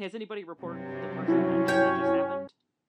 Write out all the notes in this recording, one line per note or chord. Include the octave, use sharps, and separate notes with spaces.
G2 C3 F#3
C#4 E4 F#4
C#5 G5